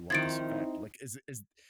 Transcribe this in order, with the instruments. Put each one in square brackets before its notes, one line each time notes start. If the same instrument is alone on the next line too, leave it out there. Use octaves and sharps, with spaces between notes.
[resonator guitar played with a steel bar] D#3 F3 [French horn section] C4 D#4 E4 [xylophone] G#6 A6 D7